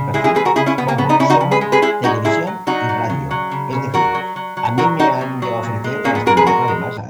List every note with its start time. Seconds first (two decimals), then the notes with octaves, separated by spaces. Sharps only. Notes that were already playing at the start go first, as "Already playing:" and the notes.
Already playing: C#3
0.14 G#3 E4 G#4
0.24 E4 G#4
0.35 E3 G#4 B4
0.45 F#4 A#4
0.56 C#3 E4 G#4
0.66 C#4 E4
0.78 C#3 B3
0.88 A#3
0.98 C#3 B3
1.09 B3 D#4
1.19 C#3 C#4 E4
1.30 D#4 F#4
1.41 C#3
1.51 G#4 B4
1.61 G#3
1.72 G#4 B4
1.82 G#3 E4 G#4
2.04 G#3 D#4 F#4
2.24 F#3 E4 G#4
2.47 F#3
2.67 F#3 D#4 F#4
2.89 F#3
3.10 C#3
3.31 F#3
3.51 C#3
3.73 C#3
3.94 F#3 F#4 A#4
4.15 F#3
4.36 F#3
4.57 F#3
4.78 F#3 F#4 A#4
4.99 F#3 D#4 F#4
5.21 B2
5.42 F#3
5.63 A#2
5.84 G#3
6.04 A#2 A#3 C#4
6.15 B3
6.26 G#3 F#4 A#4
6.37 G#4 B4
6.47 G#3 F#4 A#4
6.68 G#3